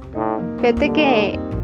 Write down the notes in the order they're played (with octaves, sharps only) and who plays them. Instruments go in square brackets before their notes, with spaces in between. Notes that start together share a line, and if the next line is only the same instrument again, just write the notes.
[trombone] A2 [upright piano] D#4
[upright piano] A#3
A#2
[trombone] D3 [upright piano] G3
[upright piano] D#4
A#3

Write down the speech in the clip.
Fíjate que